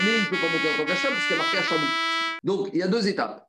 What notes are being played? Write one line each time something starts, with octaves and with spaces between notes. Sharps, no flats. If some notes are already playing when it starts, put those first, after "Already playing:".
Already playing: D4
C#4
C#4
D4
E4
D4
E4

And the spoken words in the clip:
Mais il ne peut pas monter en tant qu'Hacham puisqu'il y a marqué Hachamou. Donc, il y a deux étapes.